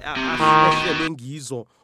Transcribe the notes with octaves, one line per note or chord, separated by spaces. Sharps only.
C3
B2
A2 D#3
B2